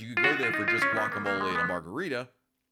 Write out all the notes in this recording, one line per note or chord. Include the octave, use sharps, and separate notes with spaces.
F4
F#4
F4
D#4
F4
C#4
B3
A#3
A#3
G#3
B3